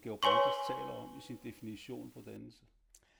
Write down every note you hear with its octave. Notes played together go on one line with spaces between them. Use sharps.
B4 C#5 G#5 C6 C#6